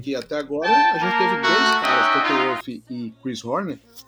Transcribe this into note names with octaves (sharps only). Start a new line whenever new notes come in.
G5 A5
A#3 A#4
A3 F#4
C#4 D#4 F#4 D#5 E5 G5
D#4 F4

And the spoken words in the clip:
Que até agora a gente teve dois caras, Toto Wolff e Chris Horner,